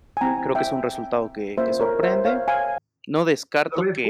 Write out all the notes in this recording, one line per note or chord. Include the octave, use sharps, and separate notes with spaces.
G#5
C4 E4 G4 G5 A#5
E5 G5
A#3 C#4 F4 C5 E5
A#4 C#5
C5 E5
C#5 F5
F5 G#5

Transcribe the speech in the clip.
creo que es un resultado que, que sorprende. No descarto ¿Lo ves que...